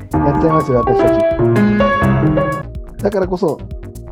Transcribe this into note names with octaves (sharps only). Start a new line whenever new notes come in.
D#2
C#6
G4
E4
A#2
G#3
C#5
C2
D#3
C#5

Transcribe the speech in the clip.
っちゃいますよ、私たち。だからこそ、